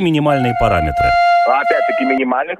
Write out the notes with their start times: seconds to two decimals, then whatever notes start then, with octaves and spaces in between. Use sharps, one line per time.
0.27 F5
0.40 F#5
0.54 F5
0.96 F5
1.64 F5
1.72 E5
1.81 F5
1.89 E5
1.98 F5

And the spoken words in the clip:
минимальные параметры? Опять-таки минимальных